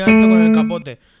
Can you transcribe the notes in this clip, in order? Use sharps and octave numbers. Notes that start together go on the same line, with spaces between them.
A3 C#7 D#7